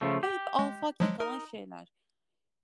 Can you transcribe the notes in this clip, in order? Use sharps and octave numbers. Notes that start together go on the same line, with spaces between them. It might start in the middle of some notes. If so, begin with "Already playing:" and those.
C#3 F3 A3
G4
G#3
F3 F#3 G#3
D#4 A#4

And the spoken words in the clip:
Hep afaki kalan şeyler.